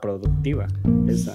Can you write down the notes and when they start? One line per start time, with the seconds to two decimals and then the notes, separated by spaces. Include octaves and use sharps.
0.25 A1 F2 D3
0.53 G2
0.85 A#1 A#3